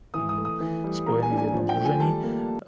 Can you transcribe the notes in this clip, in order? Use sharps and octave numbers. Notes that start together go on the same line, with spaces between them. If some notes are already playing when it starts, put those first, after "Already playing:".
E3 D#6
D#6
A3
D#6
E3
G3
A#3 A#5
G#5
D4
G#5
F3
G5
A3
G#5
G3 A5
A#3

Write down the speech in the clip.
Mm, spojení v jednom združení,